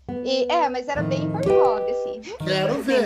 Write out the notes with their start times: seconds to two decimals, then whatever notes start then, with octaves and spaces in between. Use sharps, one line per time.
0.09 B3
0.95 F2 A2 D#3
1.46 G4 B4 D#5 G5
2.40 D#3